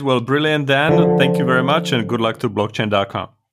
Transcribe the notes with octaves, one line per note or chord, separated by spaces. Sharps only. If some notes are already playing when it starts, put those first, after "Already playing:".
D3 F3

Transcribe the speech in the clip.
Well, brilliant, Dan. Thank you very much and good luck to blockchain.com.